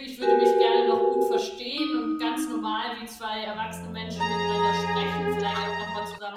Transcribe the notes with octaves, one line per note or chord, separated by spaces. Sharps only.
F#4 G4 A#4 B4 G#5
D#4
F2
G#4 A#5
A#5